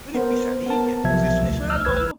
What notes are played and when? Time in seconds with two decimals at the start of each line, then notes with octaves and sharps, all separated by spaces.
0.14 B3 A#4 C5
0.66 B3 A#4 A5
1.04 B1 C3 F3 E5 G#6
1.43 D2
1.69 C2 E6 F6
1.85 A1 D2 B4 E6 G#6